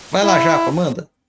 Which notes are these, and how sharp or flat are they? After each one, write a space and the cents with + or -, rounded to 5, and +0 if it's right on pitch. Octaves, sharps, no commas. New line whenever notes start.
E4 +15